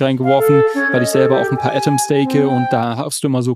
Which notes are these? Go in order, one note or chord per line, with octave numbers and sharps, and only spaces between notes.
F5
A4
C#4
D#5
A4
G4
G#5
C4
G5